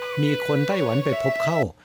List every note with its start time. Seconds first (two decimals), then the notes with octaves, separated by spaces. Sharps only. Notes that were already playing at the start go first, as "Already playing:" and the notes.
Already playing: B4
0.71 C#5
1.13 E5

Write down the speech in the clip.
มีคนไต้หวันไปพบเข้า